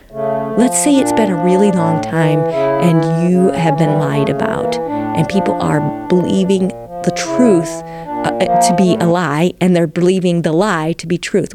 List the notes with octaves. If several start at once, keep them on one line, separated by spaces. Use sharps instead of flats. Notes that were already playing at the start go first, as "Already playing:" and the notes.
C#3 A3
F3
A#2 D4
F3
A2
E3
C#3 E4
E3
C#3
C#4
E3
G3
C#3 A3
A3
E3
A#3
A2 D4
F3
A2
E3
A#2
F3
C#3 E4
E3
A#2 D4
F3 A#3
A2 A3
G3